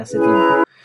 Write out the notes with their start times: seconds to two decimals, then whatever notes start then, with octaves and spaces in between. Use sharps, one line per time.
0.09 C#4 E4 G#4 B4
0.20 G#5
0.31 A#5